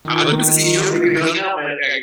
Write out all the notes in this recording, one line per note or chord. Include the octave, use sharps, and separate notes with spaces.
D#3 F4
F4
F4